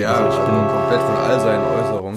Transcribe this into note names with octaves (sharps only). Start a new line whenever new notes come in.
C#3 F3 G4 C#5 E5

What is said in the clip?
Ja, also also, ich bin komplett von all seinen Äußerungen.